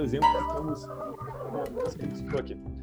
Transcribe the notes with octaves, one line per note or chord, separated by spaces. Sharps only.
A#5 B5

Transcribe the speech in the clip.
exemplo, ficamos aqui.